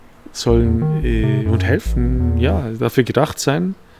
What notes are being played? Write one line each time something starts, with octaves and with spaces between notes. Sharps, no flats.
B1
E2
D#3
G#1
C3
F#2
A1
E2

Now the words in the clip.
sollen äh, und helfen, ja, dafür gedacht sein,